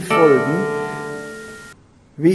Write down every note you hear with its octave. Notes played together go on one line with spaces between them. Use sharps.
D3 A3 A4 D5 F6 A#6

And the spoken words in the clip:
folgen, wie